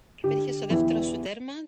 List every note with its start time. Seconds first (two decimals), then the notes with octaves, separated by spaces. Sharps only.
0.24 D3 G4
0.70 E2 E4